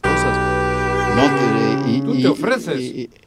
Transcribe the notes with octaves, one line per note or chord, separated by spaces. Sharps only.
B1 G4 B4
C#3